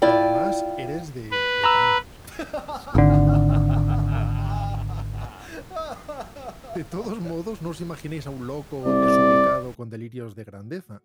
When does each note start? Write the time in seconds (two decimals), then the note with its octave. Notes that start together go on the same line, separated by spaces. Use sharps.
0.02 E4 F4 D5 G5
1.31 B4
1.64 A#5 B5 E6
2.95 G#1 D3
8.86 C2 D5